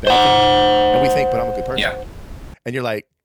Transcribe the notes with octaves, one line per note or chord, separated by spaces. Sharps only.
C5 F#5